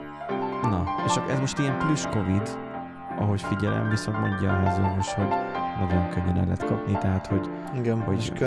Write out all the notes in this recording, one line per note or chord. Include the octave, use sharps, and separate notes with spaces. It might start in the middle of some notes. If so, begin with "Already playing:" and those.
Already playing: D2
F5
C3 G3 F4 G5
A5
C6
G2 A5 D6
G5 C6
F3 D4 C6
A5 D6
C2
D6 G6
C3 F3
C6 F6
D2
C3 A3
F2
C3 F3
D2 C6 F6
F6
D6 G6
D3 F3
G6
F6 A6
A2 C6 F6
A6
D6 G6
G3 F4 C6 F6
F5 A5
D2 F5 A5
A5
D5 G5
C3 G3 C4 F4
F5 A5
F2 G5 C6
F3 D4
C3
A3 D4 F4
D2 F5 A5
D3 F3 D4 F4
F2
F3 D4 F4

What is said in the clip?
na, és ez most ilyen plusz covid, ahogy figyelem, viszont mondja a háziorvos, hogy nagyon könnyen el lehet kapni, tehát hogy... Igen, hogy, és